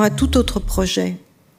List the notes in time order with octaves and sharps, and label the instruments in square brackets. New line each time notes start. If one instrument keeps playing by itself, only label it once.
[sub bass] C#3
D2
C#2
F1
D1
C2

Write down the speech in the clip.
un tout autre projet,